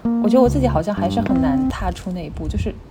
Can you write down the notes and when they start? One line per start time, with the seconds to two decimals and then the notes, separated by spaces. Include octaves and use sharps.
0.05 A#3
0.46 C#2
0.97 G2
1.29 C4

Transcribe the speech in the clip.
我觉得我自己好像还是很难踏出那一步，就是